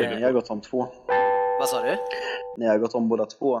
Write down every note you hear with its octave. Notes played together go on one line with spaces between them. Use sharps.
B4 G5 A5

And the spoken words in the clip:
Eh, Jag har gått om två. Vad sa du? Ni har gått om båda två.